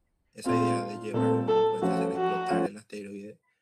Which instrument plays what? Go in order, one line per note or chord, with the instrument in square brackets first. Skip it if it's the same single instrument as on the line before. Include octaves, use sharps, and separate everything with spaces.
[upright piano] A#2 A3 C4 [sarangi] F4
[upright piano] A#2 A3 C4 [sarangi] A4
[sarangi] A4
[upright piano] F3 A3 C#4 F4 [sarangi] F#4
[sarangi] F#4
[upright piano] F3 A3 C#4 F4